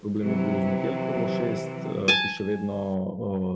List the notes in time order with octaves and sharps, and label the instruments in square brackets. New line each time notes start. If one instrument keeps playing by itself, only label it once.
[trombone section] C3 [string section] E3 F#3
[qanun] G#5 A5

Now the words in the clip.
problem je bil z Metelkovo 6, uh, ki še vedno uh,